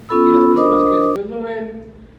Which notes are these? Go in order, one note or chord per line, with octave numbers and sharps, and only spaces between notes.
B3 C#4 F4 A4 B5 E6
D4 A#4 C5 D#5 D6 D#6